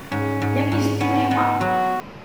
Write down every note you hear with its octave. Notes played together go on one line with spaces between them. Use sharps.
G#2 C#4
G#2
G#2
B3 C#4
B3 D#4
F#3 F#4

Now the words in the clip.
yang istimewa.